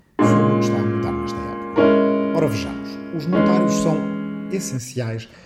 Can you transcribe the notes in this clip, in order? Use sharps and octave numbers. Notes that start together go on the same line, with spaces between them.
A#2 G#3 C#4
G#3 C#4 E4 A#4
E3 G#3 C#4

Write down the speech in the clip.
sobre o que está a mudar nesta época. Ora, vejamos, os notários são essenciais